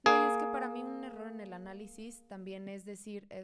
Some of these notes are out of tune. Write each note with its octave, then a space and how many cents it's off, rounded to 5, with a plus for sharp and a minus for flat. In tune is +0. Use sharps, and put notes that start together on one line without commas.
A#3 +0 G#4 +15